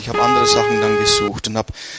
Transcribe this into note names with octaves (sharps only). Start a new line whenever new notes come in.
G#4 G#5